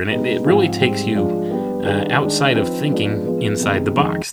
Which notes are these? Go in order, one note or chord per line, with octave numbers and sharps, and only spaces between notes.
B2 G#3 B3 D#4 G4
G#2 F3 C4 F4 G#4
G#2 G3 C4
F3 G#3 D4 F4
G3 B3 D4 G4 B4
D#3 G3 D4 G#4 B4
D#3 G#3 D4
F3 C4 D#4 B4
F3 G#3 B3 D4
F3 G#3 B3
C3 D#3 G#3 B3
F2 D#3 G#3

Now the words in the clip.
and it, it really takes you uh, outside of thinking inside the box,